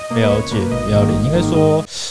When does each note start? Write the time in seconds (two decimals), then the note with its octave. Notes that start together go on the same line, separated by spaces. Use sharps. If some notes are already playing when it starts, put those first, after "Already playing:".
Already playing: D#5
0.10 B2 A#3
0.22 B4
0.30 C#2 C#5
0.51 B2 A#3 B4
0.71 G#1 D#5
0.92 G#2 D#3 A#3
1.13 G#1
1.33 G#2 D#3 A#3
1.54 G#2 D#5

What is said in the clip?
了解，不要脸，应该说，